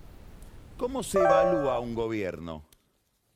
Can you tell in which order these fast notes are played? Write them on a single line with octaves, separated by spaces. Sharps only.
D5 E5 G5 C#5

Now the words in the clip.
¿Cómo se evalúa un gobierno?